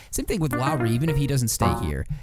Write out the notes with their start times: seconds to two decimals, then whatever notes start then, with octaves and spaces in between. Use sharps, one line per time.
0.53 D4
0.67 D#4
0.80 F4
1.08 A#4
1.62 A#2 F#3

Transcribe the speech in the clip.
Same thing with lowry even if he doesn't stay here.